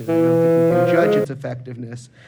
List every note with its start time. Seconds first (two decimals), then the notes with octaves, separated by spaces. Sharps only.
0.09 E3
0.71 F3
0.87 F3
1.02 G#3